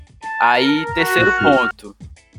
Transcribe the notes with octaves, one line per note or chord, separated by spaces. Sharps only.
A5
A#4
F#4
F6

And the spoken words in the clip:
Aí, terceiro Perfeito. ponto,